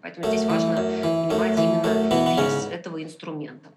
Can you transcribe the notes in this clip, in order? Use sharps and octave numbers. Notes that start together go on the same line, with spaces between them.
F#2 A3
E3
F#2
E3
F#2 A3
E3
F#2 A3
B2 E3 B3
B3
G#2 C#3 C#4